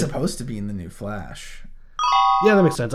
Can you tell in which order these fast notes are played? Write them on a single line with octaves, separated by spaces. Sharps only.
D#6 B5 C#6 G5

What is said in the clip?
supposed to be in the new Flash. Yeah, that makes sense.